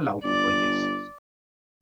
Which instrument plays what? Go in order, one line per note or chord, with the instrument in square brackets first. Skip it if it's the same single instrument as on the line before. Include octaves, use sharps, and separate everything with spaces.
[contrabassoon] G1 [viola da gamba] D5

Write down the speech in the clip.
la autopoiesis,